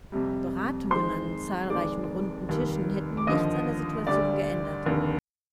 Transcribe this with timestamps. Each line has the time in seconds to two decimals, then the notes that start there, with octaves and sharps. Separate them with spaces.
0.12 F2 C3 G3
0.91 F2 D#3 G#3 C5 C6
1.70 F1 F2 D#3 G#3 D5 D6
2.48 F1 D#2 D#3 G3
3.17 D6
3.27 D#2 D3 F3 D#5 D#6
4.07 D2 D3 G3 D5 D6
4.85 F1 D#2 D3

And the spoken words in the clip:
Beratungen an zahlreichen runden Tischen hätten nichts an der Situation geändert.